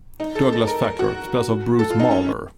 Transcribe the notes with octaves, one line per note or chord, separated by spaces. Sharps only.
D#4
A4
A4
A#4
A#4
F#4
A4
F4
D#4
C#4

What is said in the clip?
Douglas Fackler, spelas av Bruce Mahler.